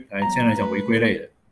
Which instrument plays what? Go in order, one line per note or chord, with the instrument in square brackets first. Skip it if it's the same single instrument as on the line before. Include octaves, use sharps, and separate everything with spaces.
[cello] E2 F#3 [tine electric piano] A#5
[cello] A3 B4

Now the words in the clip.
来，现在来讲违规类的